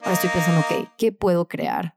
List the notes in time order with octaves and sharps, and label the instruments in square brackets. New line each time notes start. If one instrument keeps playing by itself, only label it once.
[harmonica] A#3 D#4